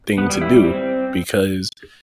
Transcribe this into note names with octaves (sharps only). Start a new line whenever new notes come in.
B3
G3
E4
G3
C4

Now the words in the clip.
thing to do because